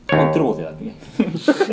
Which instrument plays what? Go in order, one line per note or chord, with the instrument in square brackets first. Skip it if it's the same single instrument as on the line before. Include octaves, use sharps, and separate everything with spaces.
[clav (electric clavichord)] D#2 C#5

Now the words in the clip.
한번 들어보세요. 나중에.